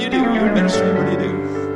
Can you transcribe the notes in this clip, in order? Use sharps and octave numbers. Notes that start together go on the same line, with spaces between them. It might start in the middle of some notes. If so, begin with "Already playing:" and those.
C4
A#3
A3
G#3
F#3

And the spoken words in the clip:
you do? Are you in ministry? What do you do?